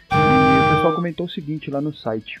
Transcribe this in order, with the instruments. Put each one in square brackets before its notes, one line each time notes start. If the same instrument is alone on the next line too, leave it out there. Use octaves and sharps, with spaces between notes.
[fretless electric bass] F1 G#2 D3 [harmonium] D#3 [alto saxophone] G5 [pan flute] D6